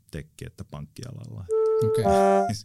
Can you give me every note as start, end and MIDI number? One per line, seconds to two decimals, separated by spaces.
1.49 2.03 69
2.04 2.42 55
2.04 2.48 77